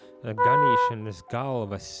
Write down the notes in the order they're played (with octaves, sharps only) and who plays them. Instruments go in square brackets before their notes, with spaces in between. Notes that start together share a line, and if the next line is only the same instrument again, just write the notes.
[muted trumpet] B4